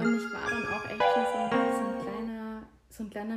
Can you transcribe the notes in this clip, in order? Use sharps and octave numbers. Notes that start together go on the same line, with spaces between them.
G#4 F6
D6 G#6 D#7
B4 D5 F5 G5 G#5
A#3 C4 C#6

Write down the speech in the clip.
Und ich war dann auch echt schon so ein, so ein kleiner, so ein kleiner